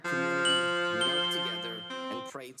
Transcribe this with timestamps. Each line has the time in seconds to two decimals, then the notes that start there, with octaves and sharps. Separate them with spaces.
0.05 F3
0.45 F#7
1.01 G7
1.90 C4